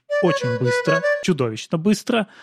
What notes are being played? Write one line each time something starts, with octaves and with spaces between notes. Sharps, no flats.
D5
C#5
B4
B4
C#5
D5